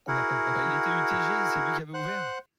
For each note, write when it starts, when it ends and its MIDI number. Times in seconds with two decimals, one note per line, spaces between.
0.08 1.77 64
0.08 1.77 66
0.08 1.77 68
0.08 1.77 70
0.08 1.77 78
1.94 2.38 72
1.94 2.38 78
1.94 2.38 90